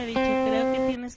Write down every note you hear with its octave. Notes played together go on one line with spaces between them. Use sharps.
C4